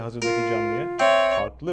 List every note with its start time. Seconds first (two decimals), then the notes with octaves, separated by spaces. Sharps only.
0.22 F4 A#4
1.00 C4 C#5 E5